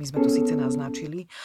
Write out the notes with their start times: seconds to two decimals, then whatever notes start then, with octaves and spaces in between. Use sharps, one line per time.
0.16 B3 C#4 G#4 A4